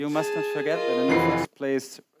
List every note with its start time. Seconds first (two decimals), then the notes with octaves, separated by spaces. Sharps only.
0.12 G#4 A5
0.71 F4 A#4 D#5
1.08 F1 E3 C5 F#5 B5 C7